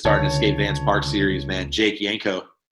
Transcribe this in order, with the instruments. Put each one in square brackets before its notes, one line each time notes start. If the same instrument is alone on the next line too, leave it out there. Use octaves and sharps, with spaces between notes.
[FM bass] C#2 [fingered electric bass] D3 [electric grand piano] C#5 A5 G#6